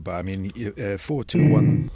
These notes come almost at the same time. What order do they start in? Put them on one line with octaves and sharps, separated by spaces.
F3 D3 D#3 B2